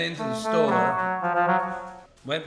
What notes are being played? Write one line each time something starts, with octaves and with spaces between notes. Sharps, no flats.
A3
A3
G3
F#3
F#3
F3
F3
F#3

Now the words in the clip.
into the store. Went